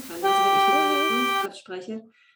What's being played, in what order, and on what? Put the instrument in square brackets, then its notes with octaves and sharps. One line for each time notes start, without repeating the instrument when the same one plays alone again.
[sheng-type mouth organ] G4 G5